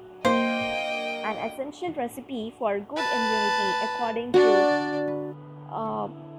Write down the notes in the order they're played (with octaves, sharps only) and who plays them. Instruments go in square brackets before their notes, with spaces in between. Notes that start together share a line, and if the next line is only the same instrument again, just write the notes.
[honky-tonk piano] A#3 [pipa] C5 [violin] D#5 G5
[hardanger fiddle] B4 A5
[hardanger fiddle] D4 D5 [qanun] F#4